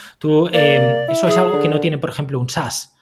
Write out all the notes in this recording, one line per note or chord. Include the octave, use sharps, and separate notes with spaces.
A#3 D5
E4
G#4
D3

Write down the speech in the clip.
Tú, eh, eso es algo que no tiene, por ejemplo, un SaaS.